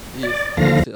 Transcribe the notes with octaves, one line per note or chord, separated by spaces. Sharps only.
D5
D#2 D3 F3 F5 A#6